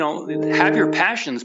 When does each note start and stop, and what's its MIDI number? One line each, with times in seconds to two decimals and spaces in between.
0.26 1.01 51
0.26 1.01 63
0.26 1.01 67
0.26 1.01 69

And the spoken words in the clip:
know, have your passions,